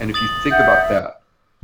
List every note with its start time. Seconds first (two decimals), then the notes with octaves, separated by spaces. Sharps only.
0.14 D#6 A6 F#7
0.51 E5 F#5 G6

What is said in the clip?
And if you think about that,